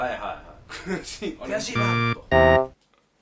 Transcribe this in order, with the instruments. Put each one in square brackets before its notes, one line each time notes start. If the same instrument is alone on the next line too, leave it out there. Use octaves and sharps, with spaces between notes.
[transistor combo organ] A#2 D6
[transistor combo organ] E2 A#5 [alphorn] C3